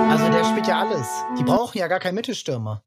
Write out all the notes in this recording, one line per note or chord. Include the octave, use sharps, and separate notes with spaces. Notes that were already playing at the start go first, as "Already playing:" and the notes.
Already playing: A3 F#4 A4
B3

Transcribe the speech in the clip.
Also der spielt ja alles. Die brauchen ja gar keinen Mittelstürmer.